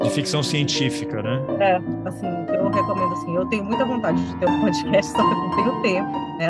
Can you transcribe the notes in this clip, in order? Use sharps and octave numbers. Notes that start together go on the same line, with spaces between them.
G2 D5
G1
D3 A#4
A#4
G1
C5
A2 D5
A1
A3 F5
D#5
A1
C6
D3 C6
F2
A3 A#5
F2
D3 A5
D#2
A#5
F3 C6
C6
A3 A#5
D3 G5
A#5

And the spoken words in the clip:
De ficção científica, né? É, assim, que eu recomendo assim. Eu tenho muita vontade de ter um podcast, só que eu não tenho tempo. Né?